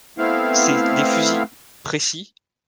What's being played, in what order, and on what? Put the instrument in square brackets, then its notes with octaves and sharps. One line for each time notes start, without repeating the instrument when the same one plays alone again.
[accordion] A3 B3 C4 E4 F5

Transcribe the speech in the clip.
c'est des fusils précis